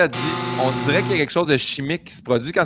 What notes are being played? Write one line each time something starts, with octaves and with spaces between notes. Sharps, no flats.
B2 F3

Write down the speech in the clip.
Elle dit on dirait qu'il y a quelque chose de chimique qui se produit quand